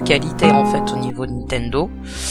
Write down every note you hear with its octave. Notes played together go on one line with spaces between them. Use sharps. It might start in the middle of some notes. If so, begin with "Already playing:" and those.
Already playing: B1 B2 F3 G3
G#3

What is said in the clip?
qualité en fait au niveau de Nintendo